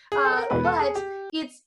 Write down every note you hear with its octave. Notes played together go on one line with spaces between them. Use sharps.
G#4
A4
A#4
E2 B2 G#3 B3 B4
A4
G#4
G4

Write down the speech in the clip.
Uh, right. But it's